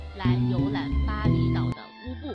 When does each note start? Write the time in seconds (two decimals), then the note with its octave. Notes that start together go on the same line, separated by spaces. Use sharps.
0.25 B2
0.58 C#3
0.92 C#2
1.25 B2 E3